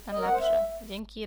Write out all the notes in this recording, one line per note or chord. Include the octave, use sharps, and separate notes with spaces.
D#5
A#4
F#5
C5
E5